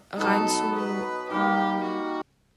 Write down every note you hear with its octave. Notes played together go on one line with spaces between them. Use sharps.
B2 F#3 B3 D#4 A4
B4
D#3 G3 A#3 G4
F#4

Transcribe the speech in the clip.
rein zu, mm,